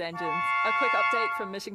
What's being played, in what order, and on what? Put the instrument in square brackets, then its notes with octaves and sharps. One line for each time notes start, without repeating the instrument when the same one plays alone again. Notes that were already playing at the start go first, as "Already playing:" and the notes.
[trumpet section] F5 A5 C#6